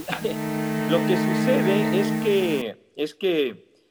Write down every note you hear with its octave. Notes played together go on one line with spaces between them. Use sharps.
D#3 A3